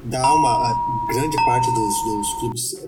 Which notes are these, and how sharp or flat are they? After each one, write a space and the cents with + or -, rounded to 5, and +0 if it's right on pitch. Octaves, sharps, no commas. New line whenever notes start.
A#5 +40
A#5 -35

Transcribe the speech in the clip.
dá uma. grande parte dos, dos clubes